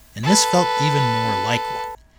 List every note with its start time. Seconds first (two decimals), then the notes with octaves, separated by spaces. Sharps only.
0.23 A4 B4